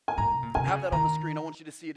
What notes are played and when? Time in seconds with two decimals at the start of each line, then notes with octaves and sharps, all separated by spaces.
0.08 G#5
0.18 G#2 A#5
0.32 C3
0.43 A#2
0.55 C3 G#5
0.68 C#3
0.92 D#3 A#5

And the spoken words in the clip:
have that on the screen, I want you to see it.